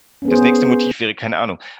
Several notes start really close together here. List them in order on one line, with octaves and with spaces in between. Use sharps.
C#4 B3 G#4 C5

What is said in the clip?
Das nächste Motiv wäre, keine Ahnung,